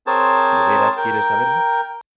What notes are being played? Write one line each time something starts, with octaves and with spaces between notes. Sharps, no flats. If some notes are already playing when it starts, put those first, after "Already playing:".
C4 G#4 A#4 C5 C#5 A5
A#4 G5